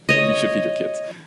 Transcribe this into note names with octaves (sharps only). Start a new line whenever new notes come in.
C#5 D#5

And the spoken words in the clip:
you should feed your kids.